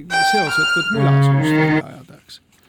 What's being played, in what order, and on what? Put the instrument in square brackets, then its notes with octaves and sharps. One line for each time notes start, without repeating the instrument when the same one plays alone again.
[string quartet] G5
F6
C#3
D#3